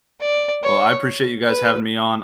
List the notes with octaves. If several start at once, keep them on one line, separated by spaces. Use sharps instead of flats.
D5
C#5
B4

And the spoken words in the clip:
Well, I appreciate you guys having me on.